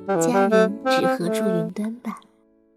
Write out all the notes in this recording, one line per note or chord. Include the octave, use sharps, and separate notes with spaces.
G3
E3
G3
A3
C4
C4
A3